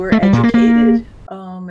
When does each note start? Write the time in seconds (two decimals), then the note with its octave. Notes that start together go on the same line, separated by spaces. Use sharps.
0.12 A3
0.22 G3
0.33 A#2
0.43 A#3
0.54 A#3